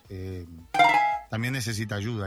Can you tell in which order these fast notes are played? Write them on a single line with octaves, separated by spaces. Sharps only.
G5 F5 A#5 E5 G#5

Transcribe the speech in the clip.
Eh, también necesita ayuda.